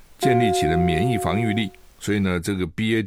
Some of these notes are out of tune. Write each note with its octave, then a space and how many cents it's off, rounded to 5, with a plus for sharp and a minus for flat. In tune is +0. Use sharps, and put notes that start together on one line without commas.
F#4 +0 F5 +15